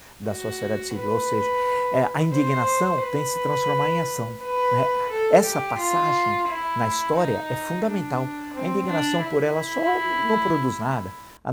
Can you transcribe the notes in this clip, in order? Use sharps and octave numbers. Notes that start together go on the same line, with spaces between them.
F#4
B4
C5
B4
B4
A4
G4
F4
E4
D#4
D4
C4
D4
E4